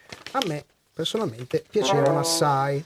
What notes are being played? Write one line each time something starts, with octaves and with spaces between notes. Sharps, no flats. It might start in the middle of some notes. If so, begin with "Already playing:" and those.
C3
G3
A#3
C#3
E3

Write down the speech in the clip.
a me personalmente piacevano assai.